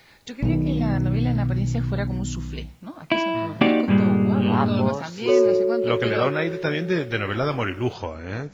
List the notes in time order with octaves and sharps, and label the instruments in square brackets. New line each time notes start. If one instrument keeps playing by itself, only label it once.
[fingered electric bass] B1 B2 D#3
[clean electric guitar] E4
A#3 C4 D#4 F#4 G4 D5
G2 A#2 G3 G#3
[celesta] F#4 A4 C#5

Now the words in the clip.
Yo quería que la novela en apariencia fuera como un soufflé, ¿no? Aquí son todos mm. ricos, todos guapos, guapos todos pasan bien, no sé cuánto. Lo que le da un aire también de, novela de amor y lujo, ¿eh?